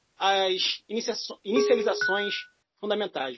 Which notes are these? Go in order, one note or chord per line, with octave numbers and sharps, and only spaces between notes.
G#4
F#6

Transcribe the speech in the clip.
as inicializações fundamentais.